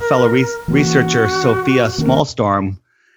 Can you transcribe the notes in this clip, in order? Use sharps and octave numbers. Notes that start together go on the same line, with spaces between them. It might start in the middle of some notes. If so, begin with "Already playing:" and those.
Already playing: A#4
E3 A#3 C#4 F#4
D#3 A#3 C#4 A#4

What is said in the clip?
fellow re- researcher, Sophia Smallstorm,